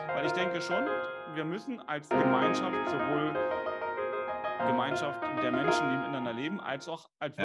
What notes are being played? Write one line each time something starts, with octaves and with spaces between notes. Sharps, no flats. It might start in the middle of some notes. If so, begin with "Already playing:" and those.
Already playing: D#3 A#4 D#5 G#5
C5 F5
F4 A#4
C5 F5
C5 F5
G#4 C5
C3 G#3 C4 F4 A#4
A#4
D#4 G#4
G#4
F4
D#4
F4
G#4 C5
A#4 D#5
A#4 D#5
A#4 D#5
G#4 C5
G#4 C5
D#5 G#5
D#5 G#5
A#2 A#3 C5 F5
F4
D#4
D#4
F4
G#4
F4 A#4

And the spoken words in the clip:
Weil ich denke schon, wir müssen als Gemeinschaft sowohl Gemeinschaft der Menschen, die miteinander leben, als auch als ja.